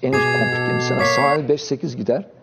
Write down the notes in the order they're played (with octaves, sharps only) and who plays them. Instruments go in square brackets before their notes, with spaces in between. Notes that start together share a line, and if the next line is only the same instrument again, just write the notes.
[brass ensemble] B2 [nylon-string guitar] G#4 [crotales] D6 G#6 C7
[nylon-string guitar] A4
[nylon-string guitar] A#3 [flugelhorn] C#5 [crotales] D6 B6 C7